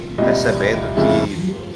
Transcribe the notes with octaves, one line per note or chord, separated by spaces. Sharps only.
C2 A#2 G3 D#5
F#1 F2 C#3 F3 G#3 E5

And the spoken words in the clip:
percebendo que